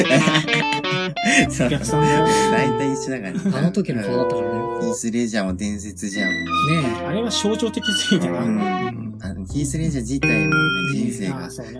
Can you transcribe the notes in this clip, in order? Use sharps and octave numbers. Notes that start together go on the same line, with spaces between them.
E3
D#3
A#3
A4
F#3
F5
A4
A#2 B4
B6
D#6
F3
D#4
F#6
F2
F#4
D#3 D#7
F6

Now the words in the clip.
お客さんだよ大体一緒だからね。あの時の顔だったからね。ヒース・レジャーも伝説じゃん、もう。ねあれは象徴的すぎてな。ううんん。あの、ヒース・レジャー自体もね、人生が、ちあそうね。